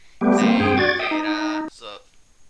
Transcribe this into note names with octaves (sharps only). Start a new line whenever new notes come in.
G3 A3 B3 G4
A#3 C4
G2 C4 G#4 G5
F#4 D5 G#6 A6
E5 G5 D#6
D#4